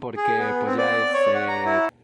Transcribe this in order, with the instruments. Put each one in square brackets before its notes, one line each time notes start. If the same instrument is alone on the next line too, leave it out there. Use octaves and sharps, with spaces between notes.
[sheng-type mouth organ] G#4
B3
C4
D5
C#5
F#5
A#5
E4